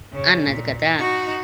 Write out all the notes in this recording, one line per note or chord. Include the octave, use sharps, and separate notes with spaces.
C#3 C#4
A#2
D#4 F#4